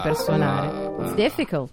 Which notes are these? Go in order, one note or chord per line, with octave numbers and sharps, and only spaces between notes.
A#4
C5
G2 D#3 G3 D5
C3 F3 A3